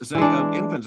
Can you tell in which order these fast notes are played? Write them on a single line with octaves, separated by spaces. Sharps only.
E3 G#3 D4